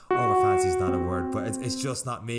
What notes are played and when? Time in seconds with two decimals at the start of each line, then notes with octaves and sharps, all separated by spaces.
0.11 F#4
0.88 C4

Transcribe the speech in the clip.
Over fancy is not a word, but it's, it's just not me.